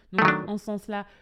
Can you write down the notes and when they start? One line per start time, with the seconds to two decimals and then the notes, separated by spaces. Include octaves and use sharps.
0.19 A3
0.22 D#3
0.25 F#3
0.28 D4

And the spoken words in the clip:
Donc en ce sens-là,